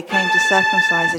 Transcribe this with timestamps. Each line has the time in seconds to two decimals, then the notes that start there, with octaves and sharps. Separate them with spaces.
0.12 A5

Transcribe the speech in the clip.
came to circumcise a